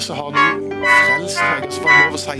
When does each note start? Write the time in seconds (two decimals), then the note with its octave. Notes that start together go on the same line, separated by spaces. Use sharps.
0.33 A#3 C#4 F4 C#5
0.83 G#3 B3 F#4 B5
1.35 G#3 B3 F4
1.86 G#3 C#4 F#4 B5